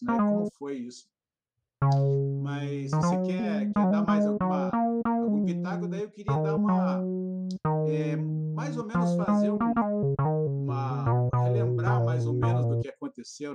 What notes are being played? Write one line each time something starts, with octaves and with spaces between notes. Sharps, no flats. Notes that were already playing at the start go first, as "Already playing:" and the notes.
A#3
G#3
C#3
D#3
F3
F#3
A#3
G#3
G#3
F#3
G#3
G#3
F#3
A#3
A#3
G#3
F#3
F3
F#3
F3
C#3
D#3
G#3
F#3
D#3
F3
G#3
A#3
A#3
G#3
C#3
C#3
D#3
C#3
B2
C#3
A#2
B2
B2
A#2
B2
A#2
B2
A#2
B2
A#2
B2
A#2
B2
A#2